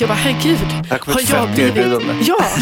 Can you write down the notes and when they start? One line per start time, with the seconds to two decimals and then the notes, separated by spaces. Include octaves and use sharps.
0.02 D#3 C#5
1.25 G#2
1.78 F#4 F#5
1.99 D4 A#4